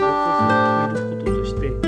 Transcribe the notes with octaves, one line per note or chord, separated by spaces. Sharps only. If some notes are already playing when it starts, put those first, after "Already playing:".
D4 G4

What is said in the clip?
向性を決めることとして、